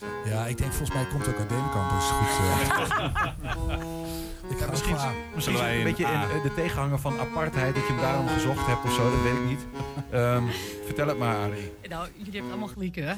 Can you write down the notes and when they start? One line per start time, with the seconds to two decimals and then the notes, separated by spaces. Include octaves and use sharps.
0.01 G#3
0.31 A#2
0.60 F#2
0.90 F#2
1.19 G#2
1.49 C#3
3.55 E3
4.43 F#3
4.73 G#3
5.02 A#3
5.32 G#3
6.20 G#3
6.49 G#3
7.09 A#3
7.31 A#3
7.53 F#3
7.75 G#3
7.97 E3
8.26 D#3
8.56 C#3
8.86 B2
9.73 C#3
10.32 F#2
10.62 G#2
12.38 B2